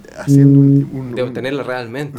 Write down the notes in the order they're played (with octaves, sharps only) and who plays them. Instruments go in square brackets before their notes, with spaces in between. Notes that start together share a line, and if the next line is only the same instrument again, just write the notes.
[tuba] C#3